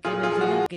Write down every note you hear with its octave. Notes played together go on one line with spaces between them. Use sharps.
A#2 F4 G#4
F4 G#4
F3 G#3
F#4